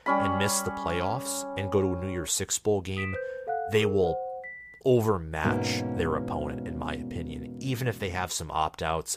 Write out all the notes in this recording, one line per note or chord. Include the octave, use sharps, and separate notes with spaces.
G3 C#4 B5
D#6 B6 D7 E7
B4 C5 G6
A4 F5 F#5 F#6
G#4 A#4
C5 F#5
B6
E2 G#2 B2 A#3 C#4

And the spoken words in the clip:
and miss the playoffs and go to a New Year's Six Bowl game, they will overmatch their opponent, in my opinion, even if they have some opt outs.